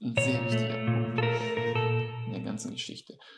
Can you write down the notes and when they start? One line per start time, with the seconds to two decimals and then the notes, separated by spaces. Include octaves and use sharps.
0.17 A#2 C#5
0.35 A#2
0.52 A3
0.70 A3
0.87 A#2
1.05 A#2
1.18 A4
1.22 A3 A#4
1.40 A3 A#4
1.57 A#2 A#4
1.75 A#2 A4